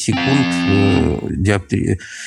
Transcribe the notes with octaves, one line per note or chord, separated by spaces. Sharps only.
C4 F5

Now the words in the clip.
секунд э, диоптрии.